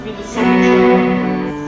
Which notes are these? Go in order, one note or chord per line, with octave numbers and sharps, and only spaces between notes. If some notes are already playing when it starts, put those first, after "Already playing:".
F#3 B3